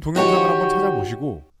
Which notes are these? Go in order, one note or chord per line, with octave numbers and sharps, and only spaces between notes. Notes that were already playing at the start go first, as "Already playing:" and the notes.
D#3 F#4 G4 C#5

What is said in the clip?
동영상을 한번 찾아보시고